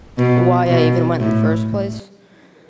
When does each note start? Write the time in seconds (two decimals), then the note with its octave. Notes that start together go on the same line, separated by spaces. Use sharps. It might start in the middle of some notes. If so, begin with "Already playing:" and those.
0.18 B2
0.69 B2
1.20 A2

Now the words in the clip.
why I even went in the first place.